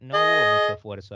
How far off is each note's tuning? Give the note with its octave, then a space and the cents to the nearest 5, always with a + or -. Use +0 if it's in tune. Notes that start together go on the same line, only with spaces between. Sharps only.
G#4 +25 D#5 +0